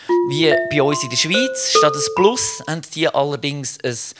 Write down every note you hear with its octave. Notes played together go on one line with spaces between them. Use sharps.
F4
E5
C6
C5
A4
B5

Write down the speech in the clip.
wie bei uns in der Schweiz. Statt ein Plus haben die allerdings ein